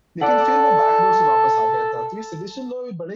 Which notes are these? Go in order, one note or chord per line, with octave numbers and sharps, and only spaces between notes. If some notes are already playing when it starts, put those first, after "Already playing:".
A4 D5 F#5